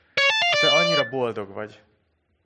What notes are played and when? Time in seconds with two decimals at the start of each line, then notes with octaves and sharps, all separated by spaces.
0.18 C#5
0.30 A5
0.42 F5
0.54 D5